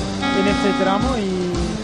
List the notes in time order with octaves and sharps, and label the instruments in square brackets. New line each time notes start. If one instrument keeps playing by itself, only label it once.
[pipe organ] B3 D#6 [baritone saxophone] C#4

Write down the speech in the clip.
en este tramo y